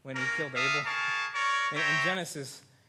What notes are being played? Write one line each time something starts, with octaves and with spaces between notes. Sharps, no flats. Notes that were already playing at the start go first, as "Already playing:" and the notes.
A#3 C#4 A#4
A#3 A4 E5 F5 D#6
G#4 A#4 F5 A5 C#6
A#4 C#5 D5 C#6
C5 C#5 E5 G5 A#5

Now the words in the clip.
when he killed Abel? In, in Genesis,